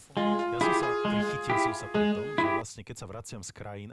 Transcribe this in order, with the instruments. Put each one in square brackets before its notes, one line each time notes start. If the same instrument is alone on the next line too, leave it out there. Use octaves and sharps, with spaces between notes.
[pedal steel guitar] G#3 [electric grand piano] F4
[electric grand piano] F4
[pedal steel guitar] E4 G4 [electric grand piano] G#4
[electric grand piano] G#4
[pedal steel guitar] G#3
E4 G4
[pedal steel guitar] G#3 [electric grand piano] G#4
[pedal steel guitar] E4
G4